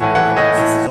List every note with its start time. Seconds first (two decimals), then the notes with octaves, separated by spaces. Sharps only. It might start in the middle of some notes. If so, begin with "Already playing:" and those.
Already playing: A2 E3 F#5 G#5 A5
0.15 E3 F#5
0.36 A2 D#5
0.58 A2